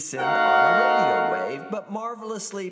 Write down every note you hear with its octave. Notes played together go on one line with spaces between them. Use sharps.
A3 D#4 F#4 A#4 F5 F#5